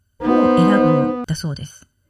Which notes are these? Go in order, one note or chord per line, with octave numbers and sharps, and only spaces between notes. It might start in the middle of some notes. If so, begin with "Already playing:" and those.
B3 D#4 C5